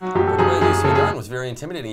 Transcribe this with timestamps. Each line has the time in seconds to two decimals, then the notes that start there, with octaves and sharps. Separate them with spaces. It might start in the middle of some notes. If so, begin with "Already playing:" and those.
Already playing: F#3 F#4
0.15 F#2 G4
0.27 A4
0.38 F#2 G#4
0.61 F#2 G#4
0.84 C#3 A4
0.95 G#4